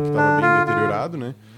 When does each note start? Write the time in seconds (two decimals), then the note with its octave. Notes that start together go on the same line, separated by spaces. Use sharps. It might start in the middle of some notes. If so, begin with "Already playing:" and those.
Already playing: D3
0.17 D4
0.42 F4
0.67 F4